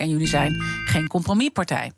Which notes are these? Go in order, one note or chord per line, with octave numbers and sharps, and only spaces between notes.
A1 A2 G6 D7 F7
D#6 G6 C7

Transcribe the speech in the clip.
En jullie zijn geen compromispartij.